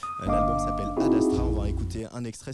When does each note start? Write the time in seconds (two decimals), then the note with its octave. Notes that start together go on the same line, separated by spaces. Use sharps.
0.03 D#6
0.26 G1 A#3 D4 D#5 F5 D6
0.97 C4 D#4 E4 F#4 G#4
1.33 A#1 F2